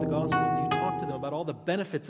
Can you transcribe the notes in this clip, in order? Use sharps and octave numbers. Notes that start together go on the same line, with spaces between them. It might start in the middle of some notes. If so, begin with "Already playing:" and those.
Already playing: E2 C3 D#3
F#4
G#4